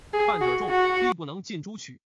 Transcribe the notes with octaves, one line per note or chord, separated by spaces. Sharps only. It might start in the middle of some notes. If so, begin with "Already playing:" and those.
G#4
F#4
F#4